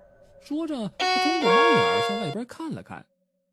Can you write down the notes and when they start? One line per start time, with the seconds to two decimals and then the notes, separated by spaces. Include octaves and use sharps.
0.99 F#4
1.44 A#4 C#5 F5